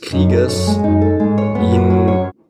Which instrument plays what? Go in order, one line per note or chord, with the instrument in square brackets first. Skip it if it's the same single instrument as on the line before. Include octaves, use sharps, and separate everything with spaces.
[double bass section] F#2 [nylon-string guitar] D#4
[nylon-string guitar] A4
[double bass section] F#2 [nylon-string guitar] C#5
[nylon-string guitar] G#3
[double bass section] F#2 [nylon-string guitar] D#4
[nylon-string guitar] A4
[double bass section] G#2 [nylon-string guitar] G#3
[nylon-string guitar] C#5
[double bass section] F#2 [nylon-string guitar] B3
[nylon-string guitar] F#4
F#3
C#5